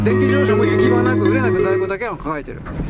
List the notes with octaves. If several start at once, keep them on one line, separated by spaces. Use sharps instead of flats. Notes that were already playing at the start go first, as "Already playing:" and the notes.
Already playing: G#2
F#4
F#4
G#4
E4
F#4
F#4
E4
E4
E4
F#4
G#4
F#4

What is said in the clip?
電気自動車も行き場がなく売れなく在庫だけが抱えてる。